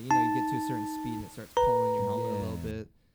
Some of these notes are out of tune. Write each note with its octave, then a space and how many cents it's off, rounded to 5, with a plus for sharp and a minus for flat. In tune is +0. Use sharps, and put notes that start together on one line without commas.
D#4 +0 A5 +0
B4 +0 A#5 +0